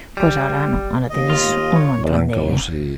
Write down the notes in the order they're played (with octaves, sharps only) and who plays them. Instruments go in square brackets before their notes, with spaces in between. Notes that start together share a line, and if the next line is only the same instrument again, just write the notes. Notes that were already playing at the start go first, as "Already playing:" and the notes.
[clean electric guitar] G3
[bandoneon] D#2 D#5
[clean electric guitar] F4
[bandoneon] C#5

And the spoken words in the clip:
Pues ahora no, ahora tienes un montón Blancos de...